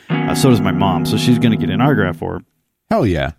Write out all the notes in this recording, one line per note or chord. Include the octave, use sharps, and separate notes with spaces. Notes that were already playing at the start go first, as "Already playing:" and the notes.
D#3 F#3 A#3 B3 C#4